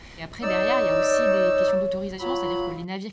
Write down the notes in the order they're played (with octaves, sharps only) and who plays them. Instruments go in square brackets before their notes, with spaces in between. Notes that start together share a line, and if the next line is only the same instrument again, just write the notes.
[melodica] D#4 D5 E6 [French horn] C#5
[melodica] F#3 B5 [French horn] F4